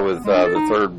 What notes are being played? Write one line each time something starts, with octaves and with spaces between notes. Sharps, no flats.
B3
G#3
D4
A4
D#4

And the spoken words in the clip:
with uh, the Third